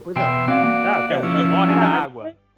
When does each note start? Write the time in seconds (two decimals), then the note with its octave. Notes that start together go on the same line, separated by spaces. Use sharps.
0.16 E2 B2 E5 G5 C6
0.48 C4 F#4 D5 F5
0.64 A#3
1.23 F3 C#4 E4
1.68 D4 F#4 G#4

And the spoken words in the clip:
pois é. Ah, é, o William morre na água.